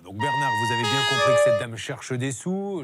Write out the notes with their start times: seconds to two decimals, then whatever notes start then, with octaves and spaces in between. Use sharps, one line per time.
0.20 A#5
0.83 G#4
1.18 D5